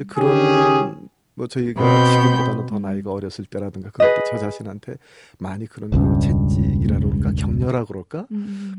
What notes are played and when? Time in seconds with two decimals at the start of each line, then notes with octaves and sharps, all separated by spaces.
0.17 D#3 C#4 G4 G#4
1.78 B2 C4 B5 G6
4.00 G#4 B4 D#5
5.92 E1 C#2 G2 C#4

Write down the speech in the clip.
그런 뭐 저희가 지금보다는 더 음. 나이가 어렸을 때라든가 그럴 때 저 자신한테 많이 그런 그 채찍이라 그럴까 음. 격려라 그럴까 음.